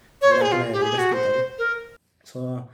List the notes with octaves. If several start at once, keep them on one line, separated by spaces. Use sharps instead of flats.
C#5
C5
G#4
F4
G4
G#4
F#4
C5
A#4